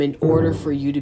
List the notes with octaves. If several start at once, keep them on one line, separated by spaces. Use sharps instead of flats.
D#3
A#2
F#2
G2